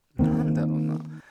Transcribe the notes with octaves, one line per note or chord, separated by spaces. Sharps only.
D#3 A#3 C4